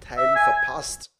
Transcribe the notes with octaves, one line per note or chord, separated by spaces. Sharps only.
E5
G#5